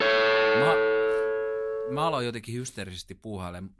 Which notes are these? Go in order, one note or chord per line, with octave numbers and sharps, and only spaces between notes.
A4 C#5